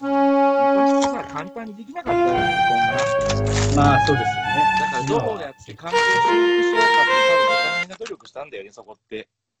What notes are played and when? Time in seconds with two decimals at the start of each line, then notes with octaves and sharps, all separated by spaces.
0.02 C#4
2.08 F4
2.37 G5
2.91 C#5
3.22 G#1
3.85 G#5
4.17 F#5
4.47 A5
5.93 A#4
6.28 F4
6.75 A#4
7.10 C5
7.50 F5